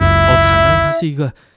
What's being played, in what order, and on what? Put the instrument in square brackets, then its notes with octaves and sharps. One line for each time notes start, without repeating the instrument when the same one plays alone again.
[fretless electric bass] F#1 C#2 F#2 [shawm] E4 [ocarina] E5